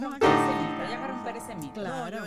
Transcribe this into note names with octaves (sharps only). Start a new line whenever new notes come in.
A2 D3 D#4 G4 A4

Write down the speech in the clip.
romper ese mito. Ya va a romper ese mito. Claro,